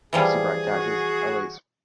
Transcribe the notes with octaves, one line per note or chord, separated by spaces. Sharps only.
E3 F3 G3 G#4
F#4